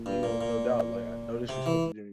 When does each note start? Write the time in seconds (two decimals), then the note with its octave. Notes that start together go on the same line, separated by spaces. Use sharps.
0.06 G2
0.23 A#2
0.41 A#2
1.49 C3
1.66 E3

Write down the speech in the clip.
need them, no doubt. Like I no disrespect to Jimmy